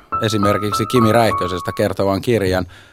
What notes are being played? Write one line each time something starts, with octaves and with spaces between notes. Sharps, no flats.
E6
D#6
E6
C#6
D#6
C#6